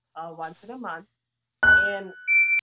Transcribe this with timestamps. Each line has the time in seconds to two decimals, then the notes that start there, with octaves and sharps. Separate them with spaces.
1.63 F#6
2.28 D7